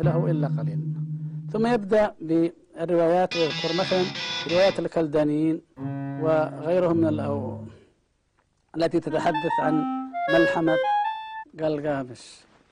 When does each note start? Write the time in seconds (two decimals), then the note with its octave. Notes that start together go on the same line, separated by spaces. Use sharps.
0.03 D3 D#3 G#3 B3
3.32 B3
3.51 E3
3.80 C#2
4.16 F3 B4
4.50 A2
5.77 C#3
6.88 D2 G#2
9.10 D#4
9.34 A5
9.50 A#5
9.62 C4
10.13 F5
10.28 C#5
10.66 C5
10.83 G#5
11.04 A5